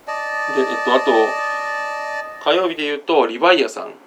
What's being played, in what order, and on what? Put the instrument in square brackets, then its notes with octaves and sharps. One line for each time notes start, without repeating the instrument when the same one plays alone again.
[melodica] D5 D#5 A5